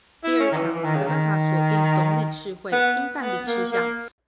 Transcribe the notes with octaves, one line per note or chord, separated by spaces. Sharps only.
E4
C#4
D#3
E3
E3
D#3
C#3
D#3
B3
B3
A#3
A#3